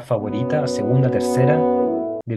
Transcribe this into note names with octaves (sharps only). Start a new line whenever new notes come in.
F#2 F#3 B3
A2 A3 E4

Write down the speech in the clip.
favorita, segunda, tercera de